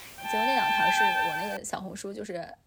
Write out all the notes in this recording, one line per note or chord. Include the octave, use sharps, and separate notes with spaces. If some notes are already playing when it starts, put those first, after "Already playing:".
G5 A5